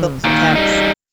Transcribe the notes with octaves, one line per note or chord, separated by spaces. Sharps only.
A#2 D#3
G3 D#4